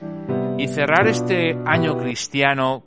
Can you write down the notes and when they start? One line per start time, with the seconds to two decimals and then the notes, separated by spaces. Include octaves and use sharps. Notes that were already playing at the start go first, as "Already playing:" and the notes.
Already playing: E3 G3 D4 G4
0.28 C3 G3 B3
1.01 B2 B3 D4 F4
1.73 B2 B3 E4 G4 B4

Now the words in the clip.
Y cerrar este año cristiano